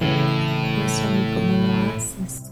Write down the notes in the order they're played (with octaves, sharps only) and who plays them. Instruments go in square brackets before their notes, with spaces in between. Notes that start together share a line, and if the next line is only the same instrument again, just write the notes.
[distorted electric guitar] A2 [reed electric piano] C#3 E3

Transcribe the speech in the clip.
Muéstrame cómo lo haces,